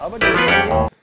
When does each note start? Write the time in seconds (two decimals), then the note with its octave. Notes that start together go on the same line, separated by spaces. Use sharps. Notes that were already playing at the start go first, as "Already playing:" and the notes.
0.21 A1 F#3 G3 E4 G4 B4
0.34 F3 B3 F4 B4
0.47 F2 G3 C#4 G4 F#5
0.68 D#2 A2